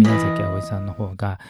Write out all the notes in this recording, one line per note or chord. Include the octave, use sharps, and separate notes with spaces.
E3 D#5 B5